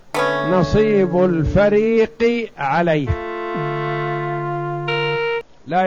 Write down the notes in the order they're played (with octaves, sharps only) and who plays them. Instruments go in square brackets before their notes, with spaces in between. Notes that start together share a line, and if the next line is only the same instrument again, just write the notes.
[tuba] D3 [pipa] A3 B3 C#4
[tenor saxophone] A3 [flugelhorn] F4
[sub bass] D3
[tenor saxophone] A#4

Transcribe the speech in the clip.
نصيب الفريق عليه. لا